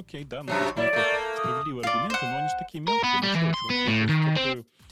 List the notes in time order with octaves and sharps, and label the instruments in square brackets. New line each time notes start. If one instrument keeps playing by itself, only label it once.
[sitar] F#2 C3 F#3
[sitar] F#3 E4 [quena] D5
[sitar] A3 A#3
[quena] D#6
[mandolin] F4 D5
C5 F#5
[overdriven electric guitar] A#4
B3
G3
E3
C6
B3
A2
D#3
C4